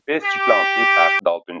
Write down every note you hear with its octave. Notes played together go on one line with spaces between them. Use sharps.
G4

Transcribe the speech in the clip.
fait supplanter par Dalton